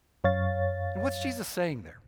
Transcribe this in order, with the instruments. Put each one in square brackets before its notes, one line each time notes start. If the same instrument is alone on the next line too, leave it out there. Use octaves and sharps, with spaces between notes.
[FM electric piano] F#2 C#5 F5 A6